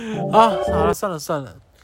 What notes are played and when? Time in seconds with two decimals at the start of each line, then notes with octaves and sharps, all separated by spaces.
0.14 D3 F3 G3
0.33 D5 E5 F5
0.51 F#4 C#5 G5
0.67 E2 G3 A4
0.79 G#4